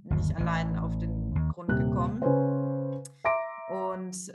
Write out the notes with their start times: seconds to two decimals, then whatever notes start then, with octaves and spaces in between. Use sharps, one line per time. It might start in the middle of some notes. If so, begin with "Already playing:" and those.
0.10 G1 D#2
0.38 A1 E3
1.35 D#2
1.68 D#1 C3 F#6
2.22 C#3 C#4 B4 C5
3.24 E5 A#5 C6 D6 A#6 D7